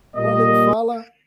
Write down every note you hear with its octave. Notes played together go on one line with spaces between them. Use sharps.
A#2 G3 A#3 D#5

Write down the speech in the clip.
quando ele fala